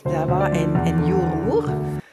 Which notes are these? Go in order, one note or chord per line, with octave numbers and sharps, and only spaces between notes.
D2 C5
D2
D5
F3
E2
D3
D3
D3
D2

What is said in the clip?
Det var en, en jordmor